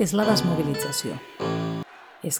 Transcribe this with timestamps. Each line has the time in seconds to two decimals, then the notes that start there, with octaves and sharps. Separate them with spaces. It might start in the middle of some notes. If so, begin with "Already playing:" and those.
0.23 C#2 B2 G#3 B4
0.74 A4
0.82 B4
1.40 A1 A2 E3